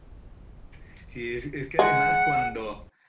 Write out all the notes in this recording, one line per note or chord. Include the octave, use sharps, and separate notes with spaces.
G#3 F#5